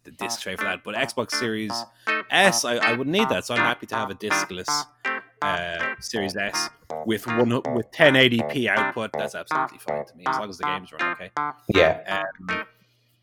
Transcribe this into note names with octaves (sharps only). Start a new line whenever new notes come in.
A#2
A3 D4
A#2
A3 D4
A#2
A3 D#4 A4 D#5
A#2
A3 D#4 A4 D#5
C3
D#3 G3 D4 F4
C3
D#3 G3 D4 F4
D3
A3 C4 G4
D3
A3 C4 G4
D#2
D#3 A#3 F4
D#2
D#3 A#3 F4
D2
C3 G3 D4
D2
C3 G3 D4
D2
C3 D#3
D2
C3 D#3
D3
F3 C4 F4
D3
F3 C4 F4
D#3
A3 D#4 A#4 D#5